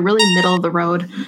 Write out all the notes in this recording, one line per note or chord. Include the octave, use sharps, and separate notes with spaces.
A#5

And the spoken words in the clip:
really middle of the road